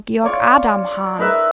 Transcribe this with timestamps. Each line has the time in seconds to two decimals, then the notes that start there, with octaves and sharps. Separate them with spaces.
0.24 F4 C#5 D5
1.19 D#4 A#4 B4 E5